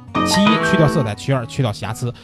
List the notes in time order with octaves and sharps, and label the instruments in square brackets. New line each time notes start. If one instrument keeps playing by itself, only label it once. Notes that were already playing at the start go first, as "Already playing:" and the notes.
[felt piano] F#1 D#4 D6 [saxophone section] D#5
[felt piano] A5 A#6
[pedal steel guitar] D#3 B4 D#5 [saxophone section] E3
[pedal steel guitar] A3 G4 G6